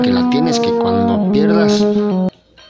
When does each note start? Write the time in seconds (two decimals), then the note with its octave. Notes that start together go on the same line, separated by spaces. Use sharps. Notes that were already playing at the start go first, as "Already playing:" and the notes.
Already playing: B3
0.52 A#3
1.14 G#3
1.23 F#3
1.30 G#3
1.79 G#3
1.95 G#3
2.11 F#3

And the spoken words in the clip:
que la tienes, que cuando pierdas